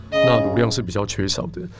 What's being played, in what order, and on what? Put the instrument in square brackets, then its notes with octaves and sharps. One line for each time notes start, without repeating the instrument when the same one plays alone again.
[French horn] C#3 [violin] D#5